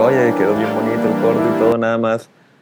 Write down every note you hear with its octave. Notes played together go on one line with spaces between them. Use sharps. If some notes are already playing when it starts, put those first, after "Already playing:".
Already playing: E3 G3 A#3 C#4 D4
E4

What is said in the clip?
oye, quedó bien bonito el corto y todo, nada más.